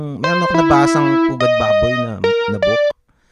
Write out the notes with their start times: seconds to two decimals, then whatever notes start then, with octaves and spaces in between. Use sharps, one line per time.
0.24 C5
0.54 E4
1.40 D#5
2.24 A#4
2.62 D5